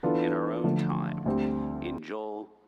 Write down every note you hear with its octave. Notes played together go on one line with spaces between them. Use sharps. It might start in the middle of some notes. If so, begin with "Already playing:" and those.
E3 B3 D4 F4 A4
D3 F3 A3
D2 D3 G3 C4